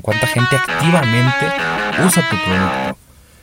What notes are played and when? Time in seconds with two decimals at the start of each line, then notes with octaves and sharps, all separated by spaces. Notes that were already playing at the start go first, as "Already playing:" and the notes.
0.12 D#4
0.39 F#4
0.68 E2
0.83 E3
1.03 E4
1.27 C#4
1.59 E2
1.78 G#2
1.92 D2
2.13 E4
2.32 D#4
2.51 C2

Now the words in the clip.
¿Cuánta gente activamente usa tu producto?